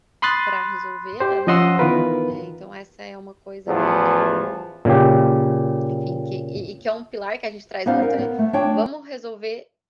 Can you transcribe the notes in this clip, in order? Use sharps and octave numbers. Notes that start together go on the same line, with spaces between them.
B5 C6 D#6 F#6 A6
G4 C5
F3 C#4 D#5 F#5 C6 E6
D#3 E3 B3 F4 A#4 B4
A1 E2 F3
A#2 C#3 G4
B3 C#4 D#4 C5 D5 F5
A#4
B3
A3
D4 C#5 G5